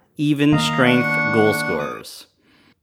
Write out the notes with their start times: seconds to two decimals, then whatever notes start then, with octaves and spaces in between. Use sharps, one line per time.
0.52 D#3 A#3 D#5 F5 A#5
0.86 D4 F#5 C#6
1.79 D6 D#6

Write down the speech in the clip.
even strength goal scorers?